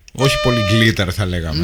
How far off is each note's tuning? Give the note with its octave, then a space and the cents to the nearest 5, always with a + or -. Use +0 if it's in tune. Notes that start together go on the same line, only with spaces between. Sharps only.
D5 +40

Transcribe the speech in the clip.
Όχι πολύ glitter, θα λέγαμε.